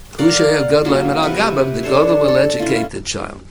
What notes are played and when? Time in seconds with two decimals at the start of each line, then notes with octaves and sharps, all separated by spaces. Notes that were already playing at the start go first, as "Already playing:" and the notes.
0.18 A#4 D5 F5 F#5
0.85 F#3 A#3 C#4 F4
1.22 C3 B4 C#6
1.83 D4 A4 C5 C#5
2.28 A4
2.59 C#4 E4 F4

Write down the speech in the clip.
Who shall have God al Gabab? The God will educate the child.